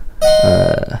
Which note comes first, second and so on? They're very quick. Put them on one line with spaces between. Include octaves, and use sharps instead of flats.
D#5 F#5 C6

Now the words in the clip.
呃，